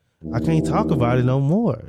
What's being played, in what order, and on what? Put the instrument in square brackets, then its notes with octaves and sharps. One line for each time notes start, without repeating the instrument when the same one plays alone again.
[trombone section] D#2 E3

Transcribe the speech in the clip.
I can't talk about it no more.